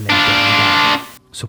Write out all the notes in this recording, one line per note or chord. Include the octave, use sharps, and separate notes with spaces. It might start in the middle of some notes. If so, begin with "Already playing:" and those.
D4 F4